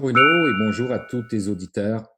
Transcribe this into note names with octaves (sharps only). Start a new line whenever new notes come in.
E6 F#6 C#7 D7 F7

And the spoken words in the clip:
Bruno et bonjour à tous tes auditeurs.